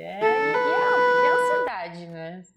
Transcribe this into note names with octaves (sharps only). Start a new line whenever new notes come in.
A4
B4